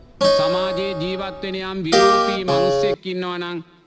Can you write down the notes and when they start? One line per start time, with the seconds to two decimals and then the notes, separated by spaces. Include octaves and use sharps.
0.21 C#4 D#4
1.92 A#3 G4 D#5 F5
2.48 C#3